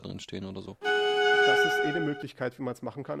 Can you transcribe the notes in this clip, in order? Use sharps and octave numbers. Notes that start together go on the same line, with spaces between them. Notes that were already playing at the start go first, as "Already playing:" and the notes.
G#4 F#5